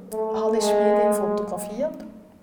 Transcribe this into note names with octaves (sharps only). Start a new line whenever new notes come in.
A3
G#3